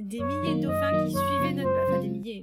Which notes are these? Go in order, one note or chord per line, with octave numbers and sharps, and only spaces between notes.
F#2 C#5
D#3 F#3 A#3 D#4
F#2 D#5
D#3 F#3 A#3 D#4
F#2 C#5
C#3 F#3 C4 F4
F#2 C5
C#3 F#3 C4 F4